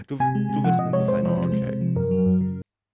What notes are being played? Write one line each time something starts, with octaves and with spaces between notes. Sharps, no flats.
C3 G#5
G#3
C3
F3 F#5
C3 D#5
G#3 C#5
C3 C5
F3
C3
G#3
C3
F3
F#2 A#4
F#3
F#2
C#3